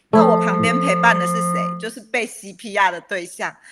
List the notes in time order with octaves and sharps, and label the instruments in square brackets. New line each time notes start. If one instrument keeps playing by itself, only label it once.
[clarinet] F3 [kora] A3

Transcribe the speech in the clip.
那我旁边陪伴的是谁？就是被 CPR 的对象，